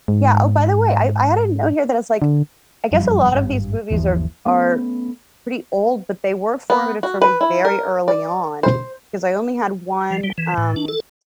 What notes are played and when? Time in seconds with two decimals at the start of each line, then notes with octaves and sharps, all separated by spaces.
0.08 G#2
2.22 D3
2.92 F#1 G2 F3 G3
3.32 G#1 G2
3.90 G1 D#2 E3 F3
4.46 A3 B3 C#4
6.70 B3
7.03 F#4
7.22 B4
7.41 E4
7.65 A#4
8.08 D5
8.63 C5
10.11 F3
10.23 G3
10.38 E3
10.58 A2
10.76 D4
10.88 A4